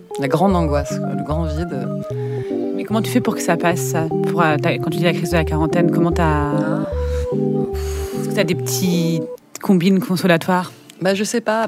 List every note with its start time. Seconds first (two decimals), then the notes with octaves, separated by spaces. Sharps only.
0.11 G#4
0.24 B4
0.37 C5
0.50 D#2 D5
0.77 D#5
0.90 D3 G3
1.04 F5
1.30 D#2 D#5
1.57 F5
1.70 D3 G3
1.84 D#5
2.10 B2 G#4
2.38 G4
2.50 B3 D4 F4
2.63 G4
2.90 B2 G4
3.25 B4
3.31 B3 D4 G#4
3.60 F4
3.70 C3 G4
4.11 D#3 G3 G4
4.51 C3 F4
4.92 D#3 G3
5.24 F4
5.31 D#2 G4
5.72 D#3 G#3 C4 D#4 F4
6.12 D#2 G4
6.31 G#4
6.52 D#3 G#3 C4 D#4 C5
6.72 D5
6.91 D2 B4
7.32 D3 G#3 B3 G4
7.73 D2
8.13 D3 G#3 B3
8.53 B2 G4
8.85 G#4
8.93 B3 D#4 B4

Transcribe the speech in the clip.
La grande angoisse, quoi, le grand vide. Mais comment tu fais pour que ça passe, ça pour, euh, t'as- Quand tu dis la crise de la quarantaine, comment t'as... Est-ce que tu as des petites combines consolatoires Bah, je sais pas.